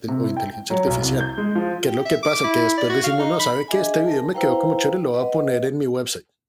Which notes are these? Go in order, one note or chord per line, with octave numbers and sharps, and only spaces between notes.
C3
E4
G5
F#3
B1
C2
G6
G#3
F3
G4
E5
D6
E4
D5
F#4
F5
D#4
B5
D4 G#4 D#5 E5 G#5
A#4 A5
E4 B4 C5 F5 G5 A#5
B4 D#5 F#5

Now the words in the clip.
o, inteligencia artificial. ¿Qué es lo que pasa? Que después decimos, no, ¿sabe qué? Este video me quedó como chévere, lo voy a poner en mi website.